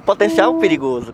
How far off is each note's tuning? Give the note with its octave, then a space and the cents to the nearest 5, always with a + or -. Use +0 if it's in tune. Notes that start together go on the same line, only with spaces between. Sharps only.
E4 -15